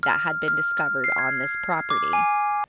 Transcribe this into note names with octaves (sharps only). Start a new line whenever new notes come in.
F6
F6
F6
C7
G#6
D6
G#5